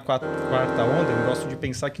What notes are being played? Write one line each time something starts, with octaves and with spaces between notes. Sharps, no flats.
F2 D#3 G3 C4 C#4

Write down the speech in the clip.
quarta onda. Eu gosto de pensar que